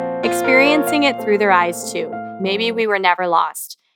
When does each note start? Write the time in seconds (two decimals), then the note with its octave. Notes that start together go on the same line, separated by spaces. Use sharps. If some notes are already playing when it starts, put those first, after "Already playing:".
Already playing: A#2 F3 C4 F#4
0.23 A#2 F4
0.44 A#4
0.55 F3 C4
0.65 C#5
0.87 A#2 F5
1.18 A3 C4
1.49 A#2
1.81 A3 C4
2.12 A2 F5
2.44 F#3 C4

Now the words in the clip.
experiencing it through their eyes too. Maybe we were never lost.